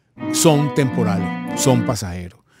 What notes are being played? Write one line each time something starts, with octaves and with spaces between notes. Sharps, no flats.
B2 D#4
B3
A#2 F3 D4
B3
A#2 F3 D4